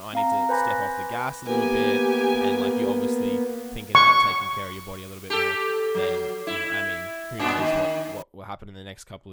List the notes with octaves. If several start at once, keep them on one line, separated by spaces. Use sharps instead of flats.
C4 F5 A#5
B4 C5 G#5 B5 D6 A#6
A#3 B3 G4 G#5
C#6
G4 A4
F#3
E4
A#2 B3 D4
D#3